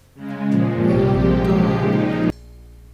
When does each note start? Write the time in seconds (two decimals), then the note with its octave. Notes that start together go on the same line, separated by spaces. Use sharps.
0.14 C#3 G#3
0.48 A#2 F3 G#3
0.82 C3 G3 G4
1.16 A#2 F3 G#3 G4
1.50 C#3 F3 G#3 G4
1.84 A#2 F3 G#3 D#4